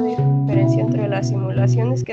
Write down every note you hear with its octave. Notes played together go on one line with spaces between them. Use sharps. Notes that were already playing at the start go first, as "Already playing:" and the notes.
Already playing: B3
C#3
B2 E4
B3
B2
B2